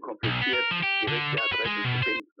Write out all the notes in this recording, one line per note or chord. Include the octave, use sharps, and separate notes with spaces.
B1
B3
A#4
F3
G4
D3
C#5
B4
G#3
B2
C5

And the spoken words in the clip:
kompliziert, die richtige Adresse zu finden